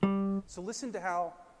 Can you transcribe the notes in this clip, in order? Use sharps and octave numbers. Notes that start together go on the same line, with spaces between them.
G3